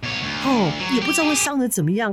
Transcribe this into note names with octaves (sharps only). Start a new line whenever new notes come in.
B2 C#5
D2
F#3
G4
G4 G#4